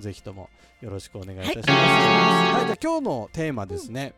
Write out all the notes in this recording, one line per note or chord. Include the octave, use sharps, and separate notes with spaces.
C#3 F3 F#3 A3 C#4 G4